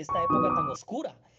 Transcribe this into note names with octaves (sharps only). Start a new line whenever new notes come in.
C#6
D#3 F#3 B3 D#6
D6